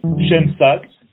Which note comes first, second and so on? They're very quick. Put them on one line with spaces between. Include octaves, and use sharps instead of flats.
E3 F2 D3 F#3